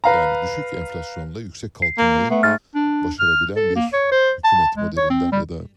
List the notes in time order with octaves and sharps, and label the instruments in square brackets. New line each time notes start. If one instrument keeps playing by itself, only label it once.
[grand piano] B4 F5 A#5
[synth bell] C7
[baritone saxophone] A#3
[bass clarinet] A3 [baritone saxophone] B3
[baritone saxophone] G#2 [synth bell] F6 A6
[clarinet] D4
F6
A4
A#3
C#5
C5
A5
G#3
C#5
C4
G3